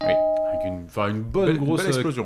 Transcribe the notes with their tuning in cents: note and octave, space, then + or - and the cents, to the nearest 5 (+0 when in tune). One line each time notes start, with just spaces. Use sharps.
D4 +45 D#5 +20 G#5 -40